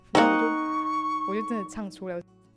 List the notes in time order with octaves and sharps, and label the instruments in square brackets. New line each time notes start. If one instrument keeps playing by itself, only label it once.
[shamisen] A#3 C4 [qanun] D#4 F#5 [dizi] C#6